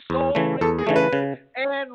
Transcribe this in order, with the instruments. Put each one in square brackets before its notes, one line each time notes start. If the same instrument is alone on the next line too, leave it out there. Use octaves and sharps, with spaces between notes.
[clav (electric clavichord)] E2
C#3 E3 A3
[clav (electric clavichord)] E2 [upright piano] A4
[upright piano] G#4
[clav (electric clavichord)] C#3 E3 A3
[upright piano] B4
[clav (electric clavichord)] C#3